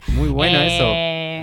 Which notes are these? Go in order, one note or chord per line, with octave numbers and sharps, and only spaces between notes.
B1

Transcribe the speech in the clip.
muy bueno Eh, eso.